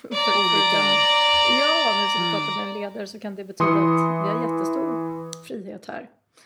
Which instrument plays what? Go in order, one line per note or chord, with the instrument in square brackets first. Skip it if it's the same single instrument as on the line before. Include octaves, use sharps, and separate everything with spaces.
[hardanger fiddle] D5 A#5
[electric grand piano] E3 C6 D#6 C#7